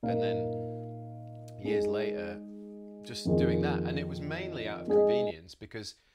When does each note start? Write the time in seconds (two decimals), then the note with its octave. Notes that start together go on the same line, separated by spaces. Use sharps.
0.03 A#2 A#3 D#4 A#4 F5
1.64 G#3 D#4 G#4
3.25 F2 D#3 A#3 F4 G#4
4.88 G#3 D#4 G#4 D#5